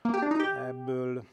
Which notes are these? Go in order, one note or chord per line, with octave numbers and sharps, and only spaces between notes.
A#3
G4
D4
D#4
G4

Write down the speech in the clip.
Ebből